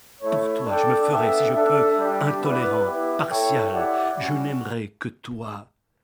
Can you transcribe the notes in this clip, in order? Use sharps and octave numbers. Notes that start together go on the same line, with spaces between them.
A3 E4 A4 C#5
D4 A4 D5 G5
B3 D4 A4 E5 G5
D4 A4 E5
G3 D4 G4
B3 E4 B4 D5
B3 E4 G4
E4 A4 C#5 G5
E4 G4 D5 F#5
G3 C#4 F#4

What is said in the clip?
Pour toi, je me ferai, si je peux, intolérant, partial. Je n'aimerai que toi.